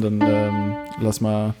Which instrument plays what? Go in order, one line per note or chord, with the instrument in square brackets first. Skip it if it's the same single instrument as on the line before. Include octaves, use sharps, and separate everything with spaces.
[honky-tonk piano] D4